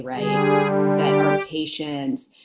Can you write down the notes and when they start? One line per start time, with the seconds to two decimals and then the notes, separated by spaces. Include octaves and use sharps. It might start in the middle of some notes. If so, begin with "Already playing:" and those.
0.15 D3 G3 G#4
0.90 G4